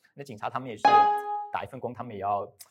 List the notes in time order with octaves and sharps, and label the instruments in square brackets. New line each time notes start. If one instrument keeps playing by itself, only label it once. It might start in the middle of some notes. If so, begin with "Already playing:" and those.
[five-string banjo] G#4 G#5